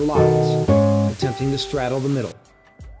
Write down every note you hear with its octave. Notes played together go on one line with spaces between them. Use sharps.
B2 D#3 F#4 A4
G#2 G#3 C#4 C#5
G4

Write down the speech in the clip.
lives attempting to straddle the middle